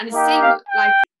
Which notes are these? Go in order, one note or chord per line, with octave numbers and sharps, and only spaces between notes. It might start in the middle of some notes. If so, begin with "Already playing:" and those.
A#3 D#4 G4
F5
G5